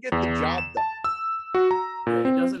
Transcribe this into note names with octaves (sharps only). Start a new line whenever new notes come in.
E2
E7
A5
E6
F#4
A#5
A#2
C4